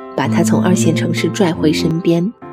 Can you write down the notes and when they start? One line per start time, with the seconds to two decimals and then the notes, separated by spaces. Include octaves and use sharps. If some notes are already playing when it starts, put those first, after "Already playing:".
0.25 A2
0.67 A#2
1.54 F2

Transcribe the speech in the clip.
把她从二线城市拽回身边，